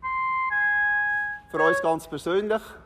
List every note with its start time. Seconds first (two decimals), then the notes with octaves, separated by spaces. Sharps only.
0.04 C6
0.51 G#5
1.57 C#5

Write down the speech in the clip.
Für uns ganz persönlich,